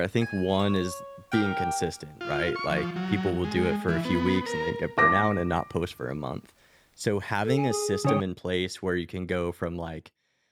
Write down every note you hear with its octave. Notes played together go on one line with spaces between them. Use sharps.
G#5
C#5
G4 A#4 G5
F4
C#6
F3
F#3
G#3
E3
B3
A#4
D6 A#6
A4
G#5
G#4
C#3 C#5 G5 D#6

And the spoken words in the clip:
I think one is being consistent, right? Like people will do it for a few weeks and then get burnt out and not post for a month. So having a system in place where you can go from like,